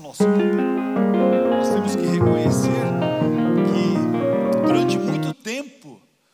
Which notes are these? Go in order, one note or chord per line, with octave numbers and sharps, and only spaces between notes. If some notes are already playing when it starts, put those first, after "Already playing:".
G3 G#3
F4
C4
G#4
G3 A#3
F4
C4
C4
A#3
G#4
G2 G#3
C4
F3
F3
A#2
D#4
G2 C3
C4
F3
D#4
A#2 D#3
A#3
F3
G3
F3
A#2
A#2 D#4
A#3
C#4
G3
C#4
A#2
D#4
C3 F4
G3
D#3